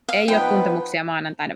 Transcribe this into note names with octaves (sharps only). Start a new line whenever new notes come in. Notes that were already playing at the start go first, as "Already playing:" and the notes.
F5
F3 B3 D#4 B4 G5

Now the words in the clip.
Ei ole tuntemuksia maanantaina.